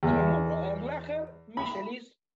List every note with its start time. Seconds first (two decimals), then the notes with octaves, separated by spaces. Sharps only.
0.03 E2
1.57 B5